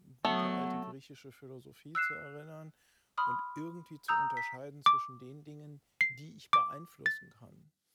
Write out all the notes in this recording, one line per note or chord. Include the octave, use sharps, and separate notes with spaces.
F#3 A3 B3
E6 F#6 C7 E7
B5 C6 D#6 F6
A#5 D#6 E6 G6
B6
D6
C7
D6
A6